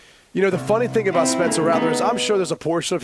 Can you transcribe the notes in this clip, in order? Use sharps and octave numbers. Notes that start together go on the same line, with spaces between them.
C2
C4 E4 F4
C#3 A3 A#3
B3 D#4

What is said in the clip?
you know, the funny thing about Spencer Rattler is I'm sure there's a portion of